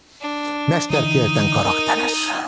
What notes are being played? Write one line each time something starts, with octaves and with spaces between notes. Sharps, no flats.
D4
D3 E3 D#4 D#5
A#4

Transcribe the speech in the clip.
mesterkélten karakteres.